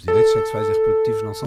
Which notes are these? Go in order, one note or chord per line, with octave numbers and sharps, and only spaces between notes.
A4